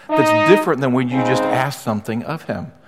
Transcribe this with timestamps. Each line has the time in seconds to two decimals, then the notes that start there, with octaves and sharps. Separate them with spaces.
0.11 D#4 D#5
1.10 C#3 G#3 C4 D#4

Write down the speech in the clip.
that's different than when you just ask something of Him